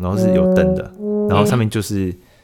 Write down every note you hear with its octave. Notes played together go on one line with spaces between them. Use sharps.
F#3
G#3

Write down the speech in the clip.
然后是有灯的，然后上面就是